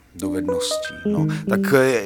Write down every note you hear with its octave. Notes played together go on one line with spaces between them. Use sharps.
D4
B4
D#5
G6
G#3
D#3
G3